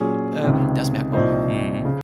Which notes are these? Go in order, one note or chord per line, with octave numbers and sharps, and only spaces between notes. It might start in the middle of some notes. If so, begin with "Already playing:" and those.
Already playing: A#2 F#3 C#4 G#4
C#2 C3 D#3
C2 A#2 F3 C4 D#4 C5
C#3